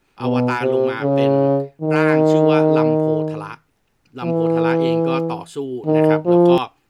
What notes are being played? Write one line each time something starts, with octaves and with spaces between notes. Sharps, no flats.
B2
C3
C#3
D#3
E3
D#3
F3